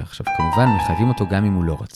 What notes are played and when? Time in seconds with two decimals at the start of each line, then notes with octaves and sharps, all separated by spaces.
0.27 G5
0.40 B5
0.53 A#5
0.66 A5
0.79 G#5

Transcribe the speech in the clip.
עכשיו, כמובן, מחייבים אותו גם אם הוא לא רוצה.